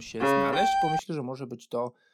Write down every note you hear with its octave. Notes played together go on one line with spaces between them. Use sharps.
C#3
G5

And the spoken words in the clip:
się znaleźć, bo myślę, że może być to